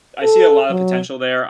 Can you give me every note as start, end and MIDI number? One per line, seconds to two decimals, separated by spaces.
0.22 0.59 69
0.70 1.00 54